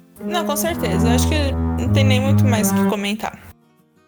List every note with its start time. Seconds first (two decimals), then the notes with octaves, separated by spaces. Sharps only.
0.19 G#3
0.65 E2
1.48 E2
1.84 G#2
2.23 G#2
2.59 G3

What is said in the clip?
Não, com certeza. Eu acho que não tem nem muito mais o que comentar.